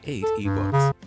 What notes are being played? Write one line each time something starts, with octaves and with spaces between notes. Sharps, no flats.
A4
G2
C#3